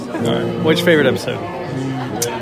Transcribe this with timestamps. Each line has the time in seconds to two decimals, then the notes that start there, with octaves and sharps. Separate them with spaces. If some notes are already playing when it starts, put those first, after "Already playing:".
0.19 A#2 F3 A#3
0.56 A#2 F3 A#3
0.94 G#2 F#3 A#3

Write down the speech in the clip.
All right. What's your favorite episode?